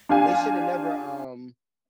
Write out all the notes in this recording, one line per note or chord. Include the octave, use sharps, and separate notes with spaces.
D4 F4 G4 F5 G#5